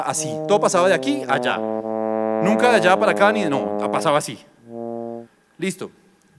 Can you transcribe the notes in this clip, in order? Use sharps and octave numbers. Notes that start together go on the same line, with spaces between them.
D#3
C3
B2
A2
A2
G#2
G#2
A#2